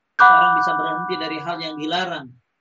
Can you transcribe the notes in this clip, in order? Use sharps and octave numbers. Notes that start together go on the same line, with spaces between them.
F#5 B5 D6 F#6 G6